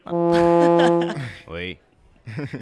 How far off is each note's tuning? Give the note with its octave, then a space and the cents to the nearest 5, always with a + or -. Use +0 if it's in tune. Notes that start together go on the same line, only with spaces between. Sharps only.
F3 -40